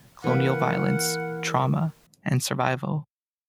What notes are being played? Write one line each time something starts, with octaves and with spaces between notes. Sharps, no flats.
E3 A#3 A#4 B4 F#5